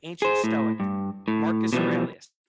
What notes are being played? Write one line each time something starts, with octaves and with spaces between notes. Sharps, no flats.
G#4 C5
A2
G2
A2
B2 E3 F3 G3